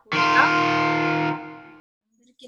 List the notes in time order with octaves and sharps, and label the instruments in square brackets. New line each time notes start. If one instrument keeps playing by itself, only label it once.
[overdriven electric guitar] D#3 F4